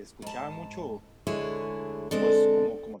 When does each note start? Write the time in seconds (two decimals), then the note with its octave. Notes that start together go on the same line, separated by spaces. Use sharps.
0.22 G#2 A5
1.27 D2 D3 G#3 E4 G#4 C#5
2.11 D3 G#3 C4 D4 A4